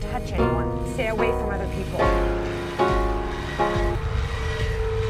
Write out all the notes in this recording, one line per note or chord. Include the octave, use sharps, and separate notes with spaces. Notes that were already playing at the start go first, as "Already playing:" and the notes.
Already playing: D#3 G#3
B2 A#3 F4
D#3 F#3 B3
F3 G#3 C#4 F#4
F3 G#3 C#4 F#4
F3 G#3 C#4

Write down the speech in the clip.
touch anyone. Stay away from other people.